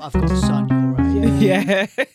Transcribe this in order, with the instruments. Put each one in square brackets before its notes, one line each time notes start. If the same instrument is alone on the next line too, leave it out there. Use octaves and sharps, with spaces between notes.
[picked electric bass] C#2 F#3
E3
F#3
C3 G#3
C3 C4
E2 C#4
C#3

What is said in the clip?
I've got a son your age. Yeah. yeah.